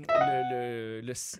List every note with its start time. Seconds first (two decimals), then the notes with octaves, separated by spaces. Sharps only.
0.09 E5
0.15 D#5
0.21 F#5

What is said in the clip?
le, le, le-